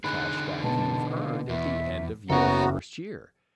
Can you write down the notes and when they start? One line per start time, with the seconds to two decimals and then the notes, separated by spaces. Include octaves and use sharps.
0.04 D3 D#4 G#4 B5 F#6
0.64 B2 A5
1.19 F5
1.49 E2 E5
2.30 F#1 B3 F#4 A4 C#5 A#5